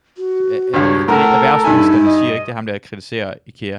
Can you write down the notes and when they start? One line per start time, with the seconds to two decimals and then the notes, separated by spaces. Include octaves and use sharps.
0.18 F#4
0.74 C#2 G2 C#5
1.08 A2 A4 A#4 F#5
1.64 G2 D#4 E4 G#5
2.06 D#5